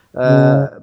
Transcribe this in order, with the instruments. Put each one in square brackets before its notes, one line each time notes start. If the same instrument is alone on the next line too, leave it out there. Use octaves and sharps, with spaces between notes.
[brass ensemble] C#3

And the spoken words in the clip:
آه،